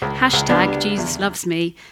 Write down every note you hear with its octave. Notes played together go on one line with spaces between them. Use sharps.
C#2
C#2
B3 D4
G3
E2